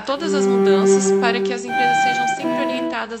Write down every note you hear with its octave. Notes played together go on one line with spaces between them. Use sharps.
G3 G4
G5
B3 E4